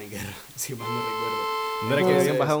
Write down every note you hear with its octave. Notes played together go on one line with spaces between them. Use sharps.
A4 C6
F#3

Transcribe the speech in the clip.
en guerra, si mal no recuerdo. ¿No era que habían bajado